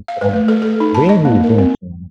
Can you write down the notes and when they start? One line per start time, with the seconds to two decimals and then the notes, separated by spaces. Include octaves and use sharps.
0.08 F5
0.21 B4
0.33 A3
0.48 A4
0.62 A4
0.80 D#4
0.95 A5
1.09 D#5
1.25 A#3
1.44 A#4
1.58 C4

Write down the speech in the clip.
в стране. В Индии женщина,